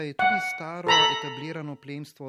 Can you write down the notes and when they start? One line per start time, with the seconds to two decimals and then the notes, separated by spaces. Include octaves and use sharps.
0.19 F#5
0.87 A4 A#5 B5